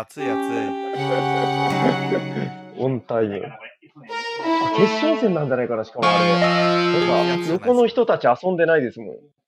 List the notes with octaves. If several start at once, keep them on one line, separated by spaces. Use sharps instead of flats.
C#4 G4
C#3 F#5
F#3 D#4
A#4
E4
A3
F3 F4 G#5 C#6
D#5 E6
E6
G#4